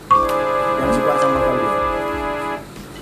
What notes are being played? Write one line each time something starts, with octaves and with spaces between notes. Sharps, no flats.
D4 E4 G#4 C5 C#6 D6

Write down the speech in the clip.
yang suka sama kalian?